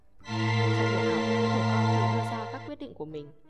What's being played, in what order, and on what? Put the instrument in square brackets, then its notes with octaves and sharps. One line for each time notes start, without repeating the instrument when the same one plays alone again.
[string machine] A2 A#4 F5 A5 C6 B6